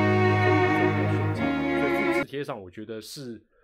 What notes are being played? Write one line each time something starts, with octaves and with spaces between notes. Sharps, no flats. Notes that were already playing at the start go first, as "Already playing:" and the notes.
Already playing: G#2 D#3 D#4 F#4
G#2 D#3
D#2 D#3 C#4 F4